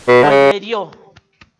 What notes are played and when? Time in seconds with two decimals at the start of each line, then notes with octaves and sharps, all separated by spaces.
0.08 B2
0.23 D3
0.30 C#3